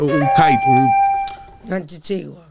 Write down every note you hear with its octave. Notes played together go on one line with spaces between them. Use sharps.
C#5
G5